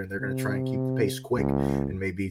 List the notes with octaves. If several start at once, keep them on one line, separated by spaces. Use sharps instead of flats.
C3
C#2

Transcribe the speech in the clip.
and they're going to try and keep the pace quick and maybe